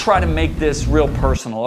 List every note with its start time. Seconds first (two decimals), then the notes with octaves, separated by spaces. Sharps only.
0.15 D#2
0.33 F3
0.57 C4
0.79 A#1
1.07 E1
1.22 D2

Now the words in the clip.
try to make this real personal,